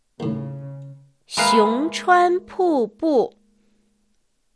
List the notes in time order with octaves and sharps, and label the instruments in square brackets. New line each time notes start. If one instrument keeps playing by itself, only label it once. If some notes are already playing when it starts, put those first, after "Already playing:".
[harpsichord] D#2 A2 [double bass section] C#3
[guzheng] G#3 A#3 E4 B4 F5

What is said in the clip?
熊川瀑布。